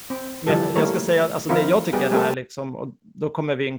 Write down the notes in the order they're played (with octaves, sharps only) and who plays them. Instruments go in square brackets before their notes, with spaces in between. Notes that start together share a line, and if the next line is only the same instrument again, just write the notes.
[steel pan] C4
D3 E3 F3 G3 G4 A4
D#3 G3 A3 A#3 A#4 C#5
D#3 F3 C4 E4 F4 A#4
G3 B3 G4 G#4
G3 A3 A#3 C4 G4 A4